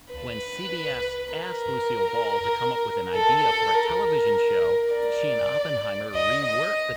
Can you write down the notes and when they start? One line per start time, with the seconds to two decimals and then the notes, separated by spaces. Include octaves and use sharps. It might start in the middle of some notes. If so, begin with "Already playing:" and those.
0.14 B4
1.34 A#4
3.14 A4
3.44 A4
3.74 A#4
4.94 D5
6.14 D#5
6.45 D#5